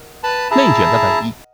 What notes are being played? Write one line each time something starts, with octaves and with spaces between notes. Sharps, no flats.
B4 A5 B5
E4 G#4 E5 A5 A#5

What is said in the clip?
内卷的本意